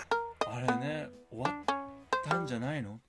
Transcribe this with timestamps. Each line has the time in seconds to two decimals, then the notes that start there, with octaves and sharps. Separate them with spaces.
0.11 A#4
0.41 D#5
0.68 B3
1.45 D4
1.68 C#4
2.13 C5
2.31 G3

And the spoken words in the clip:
あれね終わったんじゃないの？